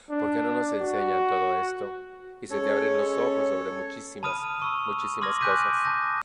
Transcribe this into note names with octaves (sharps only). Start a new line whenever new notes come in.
D4
F#4
G#3 C#4 A4 C#5
A5 B5 D#6 F6 D#7
B5 C#6 E6
C6 D6 D#6 F6 G#6 A#6
G#5 D6 F#6 G6 B6 D#7
A5 D#6 G6 A#6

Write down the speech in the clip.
¿por qué no nos enseñan todo esto? Y se te abren los ojos sobre muchísimas, muchísimas cosas.